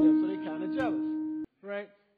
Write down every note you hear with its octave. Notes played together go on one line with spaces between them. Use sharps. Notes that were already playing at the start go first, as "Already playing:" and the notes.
Already playing: D#4